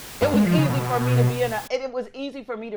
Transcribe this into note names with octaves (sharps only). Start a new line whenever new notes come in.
G2
G#3
F3
C#3
B2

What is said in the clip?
It was easy for me to be in a, it was easy for me to